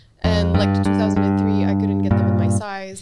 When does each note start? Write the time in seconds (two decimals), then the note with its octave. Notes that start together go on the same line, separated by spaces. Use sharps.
0.24 F2
0.54 G2
0.85 G2
1.16 G2
2.11 G2 A#2